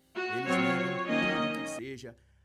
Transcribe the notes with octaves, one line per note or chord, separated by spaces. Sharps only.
F#4
F#3 C4 F4 C#5
C#5
D#3 A#3 C#4 D#5